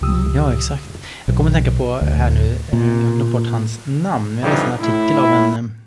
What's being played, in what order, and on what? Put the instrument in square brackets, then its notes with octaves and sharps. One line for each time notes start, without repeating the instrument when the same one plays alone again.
[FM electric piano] C#2 C3 F3 G4 D#6 E6
[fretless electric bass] B1
D2
A#2
[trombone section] F2 D3 E3 F3 G3 D#4
A2 E4